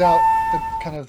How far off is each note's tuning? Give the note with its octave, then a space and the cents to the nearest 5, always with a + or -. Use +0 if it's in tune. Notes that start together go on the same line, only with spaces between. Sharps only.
A5 +25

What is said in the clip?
out the kind of